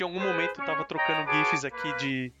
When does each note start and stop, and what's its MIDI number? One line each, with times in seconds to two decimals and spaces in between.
0.19 0.49 68
0.19 0.49 71
0.19 0.49 72
0.57 0.82 61
0.57 0.82 73
0.97 1.20 73
0.97 1.20 75
0.97 1.20 79
0.97 1.20 82
1.26 1.56 66
1.26 1.56 68
1.26 1.56 71
1.26 1.56 73
1.26 1.56 81
1.26 1.56 86
1.72 2.03 58
1.72 2.03 71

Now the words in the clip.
em algum momento tava trocando GIFs aqui de,